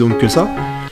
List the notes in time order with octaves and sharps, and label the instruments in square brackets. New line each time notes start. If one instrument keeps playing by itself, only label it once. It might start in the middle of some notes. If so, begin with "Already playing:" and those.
[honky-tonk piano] C#4 [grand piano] G#4
[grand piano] G5
[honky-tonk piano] C#4 [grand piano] G#5
[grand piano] G5
[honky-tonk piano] C#3 [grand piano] G#5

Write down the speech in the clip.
longue que ça.